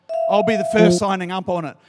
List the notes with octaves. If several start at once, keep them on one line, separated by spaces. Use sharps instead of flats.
E5 F5
F3